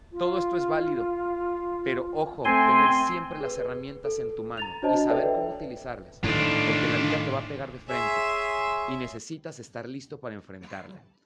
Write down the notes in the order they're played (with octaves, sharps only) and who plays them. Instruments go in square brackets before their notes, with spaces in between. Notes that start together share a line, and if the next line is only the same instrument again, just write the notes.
[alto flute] F4
[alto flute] A3 [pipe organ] C4 G#5 C6
[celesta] G#4 B4
A4
A#5 A6 F7
D4 F#4 C5 C#5 D#5 A5
A4 B4 C#5 D5 E5 G5
[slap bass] A2 D#3 [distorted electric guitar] D4 F4
[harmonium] G#4 C#5 G#5 [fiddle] E5 C6